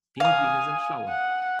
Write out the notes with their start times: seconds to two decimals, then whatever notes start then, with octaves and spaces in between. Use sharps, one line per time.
0.20 F5 G#5 D#6
1.09 F#5